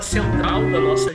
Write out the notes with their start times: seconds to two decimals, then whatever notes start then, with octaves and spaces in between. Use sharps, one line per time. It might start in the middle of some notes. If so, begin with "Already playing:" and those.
0.12 G#2 F4
0.22 A2 D#4
0.33 D3 D4
0.44 C#3 D4
0.54 C3 F#4
0.66 F#4
0.75 G4